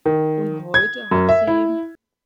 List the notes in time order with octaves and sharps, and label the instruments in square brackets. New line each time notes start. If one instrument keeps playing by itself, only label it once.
[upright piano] D#3
G#6
F#2
E5
E4